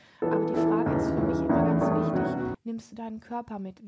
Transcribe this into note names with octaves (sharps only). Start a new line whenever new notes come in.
E3 B3 E4 A4
E3 B3 E4 A4
D#2 C#3 E3
D#2 C#3 E3
E2 D#3 A3 C#4
E2 D#3 A3 C#4
B2 F#3 C#4 F#4